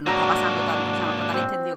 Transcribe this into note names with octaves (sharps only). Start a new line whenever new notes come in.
G#2 F#3 A#3 D4 F#4 A#5
C4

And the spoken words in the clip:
no está pasando tanto, o sea, no está tan extendido